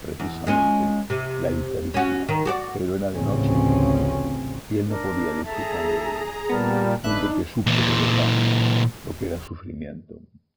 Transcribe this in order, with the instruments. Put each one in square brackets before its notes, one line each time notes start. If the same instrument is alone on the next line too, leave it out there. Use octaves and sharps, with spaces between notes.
[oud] E2
G#3 C#4 F4
C3
C#4 F#4
D#3
F#4 G4 D5
[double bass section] A1 D2 C#3 F3 C4 C#4
[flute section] D4 A#4
[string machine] G#4 A#5 [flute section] A4 E5 A5
[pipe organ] A#2 G3 [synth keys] B3 [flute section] A#4 D5 A5
[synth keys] G1 E5 F#6 [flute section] D4 [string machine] D#4 [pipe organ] B4
[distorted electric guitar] A#2 E3